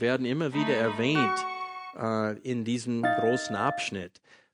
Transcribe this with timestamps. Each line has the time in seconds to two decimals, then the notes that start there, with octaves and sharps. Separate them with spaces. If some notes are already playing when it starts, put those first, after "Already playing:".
0.53 A3 D#4 B5
1.15 F#4 C#6
3.03 D#4 F5 A6